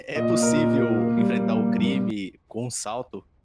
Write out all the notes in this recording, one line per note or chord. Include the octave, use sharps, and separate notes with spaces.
A#2 D#5
A#2
A#4
A#2
A#4
A#3
A#3
G3
A#3
A#3
G2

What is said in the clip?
é possível enfrentar o crime com um salto?